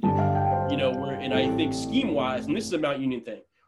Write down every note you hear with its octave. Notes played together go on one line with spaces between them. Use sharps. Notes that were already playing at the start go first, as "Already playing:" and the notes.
G1 G2 D3 A5
F5
G5
C5
A1 A2 G3 C4 A4